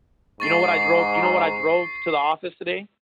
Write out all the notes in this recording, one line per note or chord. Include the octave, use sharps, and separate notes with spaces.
G#2 C#6 A6 C7